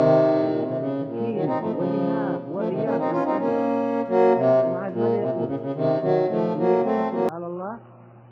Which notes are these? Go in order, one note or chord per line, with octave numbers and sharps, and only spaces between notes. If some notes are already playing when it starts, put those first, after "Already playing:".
Already playing: C3 D#3
A2
A#2
C3
C#3
A#2
D#3 F#3
C4 D#4
F3 A3
C#3 F3
F3 A3
C3 D#3
A#3 C#4
C4 D#4
C#4 F4
C4 D#4
A#3 C#4
F#3 A#3
C3
A#2
C3
A#2
C#3
C#3
C3 D#3
D#3 F#3
F3 A3
F#3 A#3
A3 C4
F#3 A#3